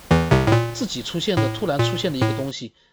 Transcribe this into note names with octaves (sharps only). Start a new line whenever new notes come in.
E2 E3
C2 C3
A2
A#2
A2
A#2
A2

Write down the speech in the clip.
自己出现的突然出现的一个东西，